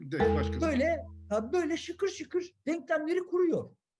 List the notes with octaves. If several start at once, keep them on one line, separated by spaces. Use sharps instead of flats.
E2 G#3 A4 A#4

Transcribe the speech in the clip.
Başkası. böyle ha böyle şıkır şıkır denklemleri kuruyor.